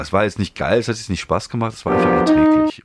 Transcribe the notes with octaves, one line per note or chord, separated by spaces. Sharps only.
F3 F#3 A#3 B3 D4 G4
D#4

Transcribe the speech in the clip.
Es war jetzt nicht geil, es hat jetzt nicht Spaß gemacht, es war einfach erträglich.